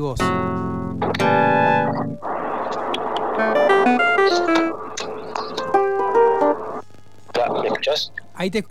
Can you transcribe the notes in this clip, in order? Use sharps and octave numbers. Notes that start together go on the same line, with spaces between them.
F2 A2 C3 F#3
A1 A#2 C#3 G3 B4 G#5 A5
A3
D5
G4
B3
F5
G4
F4
E4
C5
G4
B4
A#4
D4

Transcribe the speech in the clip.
vos? Escuchás?